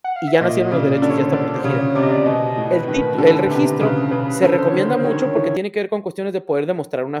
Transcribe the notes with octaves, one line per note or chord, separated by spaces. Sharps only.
F#5
F5
E5
A#2 D#5
C#3 D5
D3 D5
C#5
C5
C#5
D3 D5
C5
C#3 C#5
C3 D5
D#5
D5
B2 D#5
A2
B4
D#3
D3
C3
C#3
C#3 B4
D3
C5
C#5
D#3 C5
D#3 C#5
E3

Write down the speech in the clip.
y ya nacieron los derechos, ya está protegida. El, el registro se recomienda mucho porque tiene que ver con cuestiones de poder demostrar una